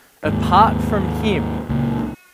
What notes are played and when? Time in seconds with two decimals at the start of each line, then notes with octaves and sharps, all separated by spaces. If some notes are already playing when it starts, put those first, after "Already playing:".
0.25 D#2 G#2
1.69 C#2 A#2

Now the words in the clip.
apart from Him,